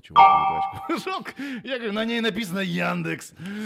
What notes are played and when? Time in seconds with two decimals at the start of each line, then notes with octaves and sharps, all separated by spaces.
0.16 G5 G#5 A#5 C#6 D6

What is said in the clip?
чувак, твою тачку. жалко. Я говорю, на ней написано Яндекс.